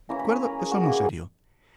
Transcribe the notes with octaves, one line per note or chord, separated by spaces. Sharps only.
E3 A#3 C#4 E4 A#5
B5
C#5
B4
A#4
G#4
F#4
E3 A#3 E4 G#4